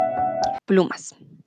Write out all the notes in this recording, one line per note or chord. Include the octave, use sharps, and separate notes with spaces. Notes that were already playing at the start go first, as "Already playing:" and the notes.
Already playing: E5 F#5
F#5
G5